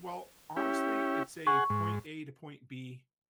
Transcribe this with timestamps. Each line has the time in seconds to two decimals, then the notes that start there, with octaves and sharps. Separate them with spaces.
0.57 C#4 E4 G4
1.47 G#4 F#5 C#6
1.70 G#2